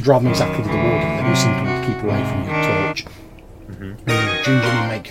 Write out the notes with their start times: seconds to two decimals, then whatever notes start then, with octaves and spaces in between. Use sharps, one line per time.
0.25 F#2 D#3
0.66 D2 E3
1.21 C3 F#3
1.66 F#4
2.04 G#2 C3
2.48 D#3 D4
4.08 F#2 B2 D#3 A#4 D#6 A#6 C#7
4.27 G#5
4.44 C4 D4 F#4
4.63 A#4 F5 C6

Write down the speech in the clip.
drive them exactly to the water, but they do seem to want to keep away from your torch. Mm-hmm. And you gingerly make